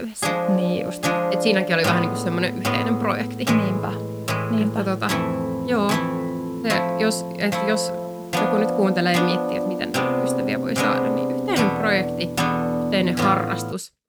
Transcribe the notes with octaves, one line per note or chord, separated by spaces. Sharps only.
F3 G#3 D4 G#4
F3 G#3 D4 G#4
A2 G#3 B3
A2 G#3 B3
A2 E3 G#3
A2 E3 G#3
F2 E3 A3 E4
F2 E3 A3 E4
F3 A3 E4
F3 A3 E4
F3 B3 D4
F3 B3 D4
C3 G#3 B3 D4
C3 G#3 B3 D4
E2 B2 B3 D4 A4
E2 B2 B3 D4 A4
A2 E3 B3 F4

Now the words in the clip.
yhdessä. Niin just. Et siinäkin oli vähän niin kuin semmoinen yhteinen projekti. Niinpä. Niinpä. Että tota, joo, se, jos, et jos joku nyt kuuntelee ja miettii, että miten niin kuin ystäviä voi saada, niin yhteinen projekti, yhteinen harrastus.